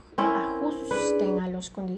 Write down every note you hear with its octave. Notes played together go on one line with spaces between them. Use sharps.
C4 C#4 E4 A#4
D4 G#4 B4 D5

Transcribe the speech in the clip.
ajusten a, los